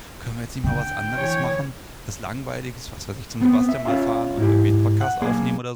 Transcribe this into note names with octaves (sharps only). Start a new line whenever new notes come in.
D3 G5
E3 C#5
B3 C4
E5
C#4 F4 E5 F5
G#2 E4 G4
F#5
B1 A#3 G#4 C6